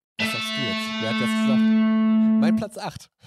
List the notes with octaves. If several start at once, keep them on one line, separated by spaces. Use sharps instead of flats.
A3 E5